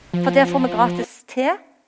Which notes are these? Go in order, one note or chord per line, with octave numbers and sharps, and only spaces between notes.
F3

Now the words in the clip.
for der får vi gratis te